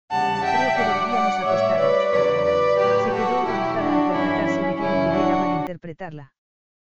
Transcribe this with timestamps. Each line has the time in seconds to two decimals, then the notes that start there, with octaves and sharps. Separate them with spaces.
0.11 E2 C#3 G3 F#5 A5
0.44 E5 G5
0.77 G2 F#3 D5 F#5
1.11 D5 F#5
1.44 A2 G3 C#5 E5
1.78 B4 D5
2.11 E2 C#3 F#3 B4 D5
2.44 B4 D5
2.78 A2 F#3 G4 B4
3.11 F#4 A4
3.45 E2 B2 F#3 E4 G4
3.78 D4 F#4
4.12 F#2 E3 G3 C#4 E4
4.45 C#4
4.79 F#2 C#3 E3 C#4 E4
5.12 D4 F#4